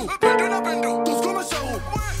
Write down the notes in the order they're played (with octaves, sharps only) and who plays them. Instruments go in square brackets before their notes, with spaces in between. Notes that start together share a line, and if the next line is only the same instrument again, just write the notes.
[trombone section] D3 A#3 [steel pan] A4 B4